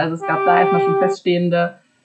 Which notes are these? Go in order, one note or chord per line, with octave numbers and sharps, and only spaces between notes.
G4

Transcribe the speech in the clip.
Also es gab da erstmal schon feststehende